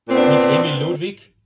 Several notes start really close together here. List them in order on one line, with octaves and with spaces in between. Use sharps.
A#2 C4 B3 D4